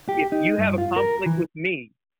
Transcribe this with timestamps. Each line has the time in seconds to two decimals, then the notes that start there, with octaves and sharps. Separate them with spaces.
0.09 G4
0.32 D#4
0.58 G2
0.78 F4
0.96 A#4
1.26 E3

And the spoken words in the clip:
if you have a conflict with me,